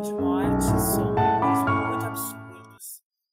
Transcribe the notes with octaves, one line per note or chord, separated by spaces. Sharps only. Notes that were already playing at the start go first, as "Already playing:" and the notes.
Already playing: G#3
F#2
B1
A2
G#3
A2 F#5 A5
C#4 B5 D6
A2 C#6 F6